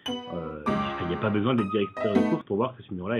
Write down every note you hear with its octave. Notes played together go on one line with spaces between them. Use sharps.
B3 F#7
C#2 G#3 D6
D#6
D#5 E5
A3 B3 D#4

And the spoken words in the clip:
Euh, il n'y a pas besoin d'être directeur de course pour voir que ce mur-là